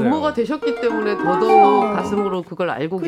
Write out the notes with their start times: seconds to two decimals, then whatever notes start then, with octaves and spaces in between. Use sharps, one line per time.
0.62 A#4
0.76 F5
0.90 D#4
1.02 F#4
1.19 D#4
1.34 F#4
1.49 G5
1.64 B5
1.81 G#4
2.00 A#5
2.17 G#4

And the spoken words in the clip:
부모가 되셨기 때문에 더더욱 맞아. 가슴으로 그걸 알고 그쵸?